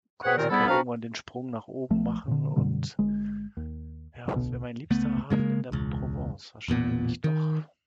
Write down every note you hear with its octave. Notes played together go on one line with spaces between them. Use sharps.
C4 G#4 B4 C#5 F#5
D#2 A#2 D#3 C4 A#4 D5
G#2 G3 B3 E4 A4 B5
C4 D4 F#4 B4 F5 A#5
B1 F3 A3
A#2 D3
F#2 B2 D3 G3
G1 G#3
D#2
D1 B1 B2
C#2 A3 B3
C#3 G#3 A#3
E1 C#2
E1 A1 A#2 B3
D#3